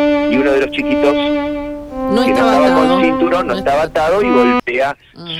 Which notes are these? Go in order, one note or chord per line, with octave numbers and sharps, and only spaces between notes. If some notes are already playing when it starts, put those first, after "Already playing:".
Already playing: D4
D4
C4
B3